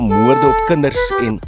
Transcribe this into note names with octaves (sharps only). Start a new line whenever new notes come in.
A4
B4
G4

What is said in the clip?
moorde op kinders en